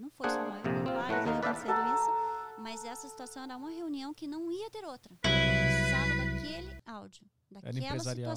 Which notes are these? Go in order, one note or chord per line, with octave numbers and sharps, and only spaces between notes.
A#3 D4 G#4 C5 F#5
A#1 F2 C3 A#3
C4 F4
A2 A3 B4 F#5 A#5
D#2 A#3 D#4 F5
B4 D5 E5 F5 G5 A5
A4 F#5 A5 A#5
C2 C3 F#3 E4 B4